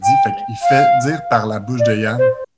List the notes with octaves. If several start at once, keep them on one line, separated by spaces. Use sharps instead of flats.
G5
F5
D5
C5